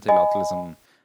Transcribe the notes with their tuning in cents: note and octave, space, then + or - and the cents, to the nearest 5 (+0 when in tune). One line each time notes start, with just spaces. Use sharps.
D#5 -10 G#5 -5 B5 +25